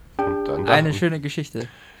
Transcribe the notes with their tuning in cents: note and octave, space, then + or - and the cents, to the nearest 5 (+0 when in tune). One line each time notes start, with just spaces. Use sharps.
D4 -15 G4 +45 G5 +0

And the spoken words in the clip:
Dann Eine schöne Geschichte.